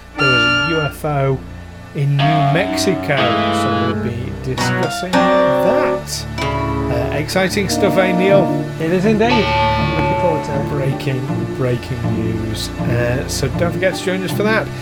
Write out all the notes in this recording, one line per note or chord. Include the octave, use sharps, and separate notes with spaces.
D4 F6
F#2 F5
D#4
E3 G#3 A3 D#5 F5
B2 F#3
F5
F#3 C4 D4
C#3 E4
A#3 D4 D#4
C#5 A5